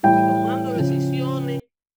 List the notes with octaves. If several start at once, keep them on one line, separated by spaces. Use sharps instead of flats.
A2 E3 G3 G5
C#3 F3